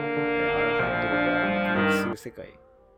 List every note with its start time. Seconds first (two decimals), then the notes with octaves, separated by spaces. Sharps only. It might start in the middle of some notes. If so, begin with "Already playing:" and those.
Already playing: D3 A#3
0.17 D3
0.49 D4
0.79 A#1 F3
1.12 D4
1.43 G3
1.75 G2 D#3